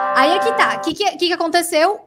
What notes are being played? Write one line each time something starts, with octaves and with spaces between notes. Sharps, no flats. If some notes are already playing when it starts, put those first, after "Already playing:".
Already playing: G3 C4 G4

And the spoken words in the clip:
Aí é que tá. O que, que, que aconteceu?